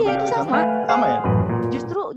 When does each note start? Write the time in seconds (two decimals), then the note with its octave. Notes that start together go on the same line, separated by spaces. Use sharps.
0.05 G4 A4 D5 F5 G5
0.53 A3 B4 F5 F#5 G#5
0.89 G#4 C5 D#5 F5 F#5 G#5
1.24 A1 F#2 B4
1.49 A#2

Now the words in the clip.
iya, tinggal di sana sama. sama ya? Justru